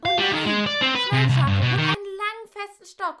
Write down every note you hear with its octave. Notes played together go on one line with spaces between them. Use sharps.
F5
G3
D#3
G#3
D5
C4
B4
C3
C2
G2
B2
D#3